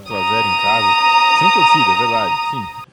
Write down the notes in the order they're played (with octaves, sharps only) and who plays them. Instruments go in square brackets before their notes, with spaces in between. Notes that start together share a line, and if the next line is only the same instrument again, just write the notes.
[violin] A#5 D#6